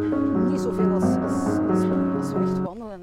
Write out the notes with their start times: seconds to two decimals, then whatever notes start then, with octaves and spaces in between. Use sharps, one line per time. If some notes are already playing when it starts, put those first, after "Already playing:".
Already playing: G#2
0.12 C#4
0.35 F#3
0.57 F#3
0.79 F#3
1.02 G#1
1.24 C#4
1.46 G#2
1.69 F#3
1.91 C#4
2.14 C#3
2.36 F#3